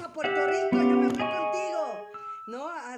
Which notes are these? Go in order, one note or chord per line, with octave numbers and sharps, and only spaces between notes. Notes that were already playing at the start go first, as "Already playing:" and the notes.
G4 E5 F#5
B3 C#4 F4 G4
G#4 D#5 G#5 C#6
E6